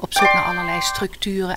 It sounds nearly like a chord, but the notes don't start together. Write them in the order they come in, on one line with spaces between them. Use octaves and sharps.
G5 D6 D5 C6